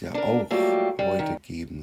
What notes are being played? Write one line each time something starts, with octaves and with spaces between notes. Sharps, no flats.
D4 A#4
F#3 G3 A3 A#3 F4 G4
G3
D#3